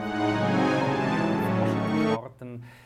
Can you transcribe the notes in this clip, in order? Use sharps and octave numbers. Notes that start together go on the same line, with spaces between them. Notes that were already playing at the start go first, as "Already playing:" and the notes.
Already playing: A2 G#3 D#4 F#5
C#3 F#3 C4 D#4 G#5
C3 E3 G#3 A5
A2 F#3 C#4
D#3 A3 D#4 C#6